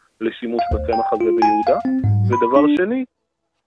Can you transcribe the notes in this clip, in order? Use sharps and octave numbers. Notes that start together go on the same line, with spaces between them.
F5
D2
G5
F4
G#5
F5
C4
G#2
B5
D4